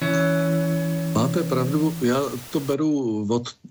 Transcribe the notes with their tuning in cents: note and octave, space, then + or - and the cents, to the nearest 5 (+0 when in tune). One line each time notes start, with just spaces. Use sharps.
E3 +0 C#4 +20